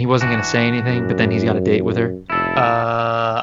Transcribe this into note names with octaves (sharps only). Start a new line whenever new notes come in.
E3 D4 F#4
F#2
F1 E4 A4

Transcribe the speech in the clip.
he wasn't gonna say anything, but then he's got a date with her? uh,